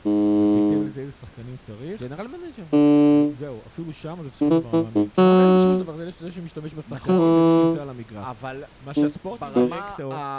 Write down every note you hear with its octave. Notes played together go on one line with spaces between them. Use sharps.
G#2
D3
D3
E3
E3
G#2
F#3
F#3
E3
D3
B2